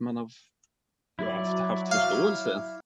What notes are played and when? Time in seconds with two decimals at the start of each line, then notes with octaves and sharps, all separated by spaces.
1.19 F#3 E4 D5
1.91 F5